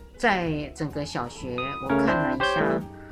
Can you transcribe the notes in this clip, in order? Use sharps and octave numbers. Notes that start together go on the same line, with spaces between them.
D#6
C#3 A3 C#4 A#4 C#5
C4 D4 E4 C5
G4 C5 C#5 G6
E3 G3 A3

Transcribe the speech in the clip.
在整个小学，我看了一下。